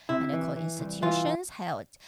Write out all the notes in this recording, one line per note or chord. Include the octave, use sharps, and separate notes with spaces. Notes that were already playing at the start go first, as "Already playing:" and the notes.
C3 E4
E3
E3
C2
E3 F4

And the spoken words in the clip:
medical institutions，还有